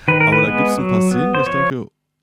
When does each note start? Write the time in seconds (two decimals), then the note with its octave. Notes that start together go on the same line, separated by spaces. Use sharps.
0.08 D#3 B4
0.20 A#4
0.32 B4
0.43 G#3 B3
0.78 F#3
1.11 B3
1.35 C5
1.46 F3 C#5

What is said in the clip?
Aber da gibt es ein paar Szenen, wo ich denke,